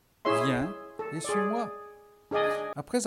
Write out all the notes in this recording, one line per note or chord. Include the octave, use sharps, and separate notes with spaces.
E4 G#4 C#5 E5 C6
A4
G#4 D5
D4 G#4 D5 D#5 G#5